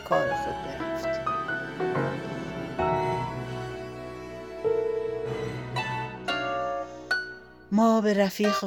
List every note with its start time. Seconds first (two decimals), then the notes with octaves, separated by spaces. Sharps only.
0.12 C#5
0.31 G#5
0.80 E4
1.03 E5
1.26 D#6
1.48 F#6
1.80 F#4
1.95 F#1
2.79 F1 D#3 F#4 E5 G#5 A#5 E6
4.65 A4 A#4
5.76 A5 B5
6.28 D4 C#5 F5
7.11 F#6
8.44 G4 D#5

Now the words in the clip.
کار خود برفت. ما به رفیق